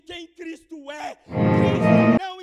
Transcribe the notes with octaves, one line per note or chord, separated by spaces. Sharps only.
F2 G#2 B2 D#3 F3
A#2 E3 F3 A3 A#3 D#5